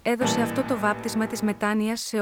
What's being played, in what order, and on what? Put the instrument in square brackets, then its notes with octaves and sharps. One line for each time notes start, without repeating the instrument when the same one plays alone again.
[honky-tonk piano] A1 A#2 E3 G3 A5 F#7